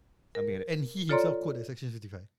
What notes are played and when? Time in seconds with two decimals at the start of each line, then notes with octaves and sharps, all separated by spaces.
0.35 A#4
1.09 F4 A4 C#5 D5 A#5 C6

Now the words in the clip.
Something like that. And he himself quote at section 55.